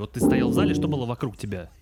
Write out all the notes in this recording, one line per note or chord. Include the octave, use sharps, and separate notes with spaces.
D#2 D3 F#3 A3 C4
F#2 D3 F3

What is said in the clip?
Вот ты стоял в зале, что было вокруг тебя?